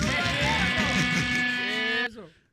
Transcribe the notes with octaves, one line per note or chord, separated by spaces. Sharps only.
B3 C5